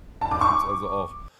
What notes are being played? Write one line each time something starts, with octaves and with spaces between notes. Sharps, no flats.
A5
D6
C#6